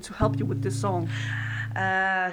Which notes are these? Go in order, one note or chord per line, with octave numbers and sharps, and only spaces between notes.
A2 C#3 C#4